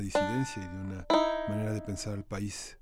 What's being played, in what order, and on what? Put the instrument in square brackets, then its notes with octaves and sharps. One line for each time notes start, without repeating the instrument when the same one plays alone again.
[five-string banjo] D4
D#4 E4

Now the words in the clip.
disidencia y de una manera de pensar al país